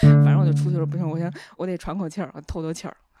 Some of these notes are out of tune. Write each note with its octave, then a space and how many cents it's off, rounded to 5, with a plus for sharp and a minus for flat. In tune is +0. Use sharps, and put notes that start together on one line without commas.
D3 -25 A3 +10